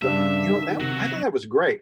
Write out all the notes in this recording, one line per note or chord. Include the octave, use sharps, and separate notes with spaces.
G2 C#3 D4 E5
D#3
C3 F#3 F#4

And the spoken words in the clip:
But you know, that I thought that was great.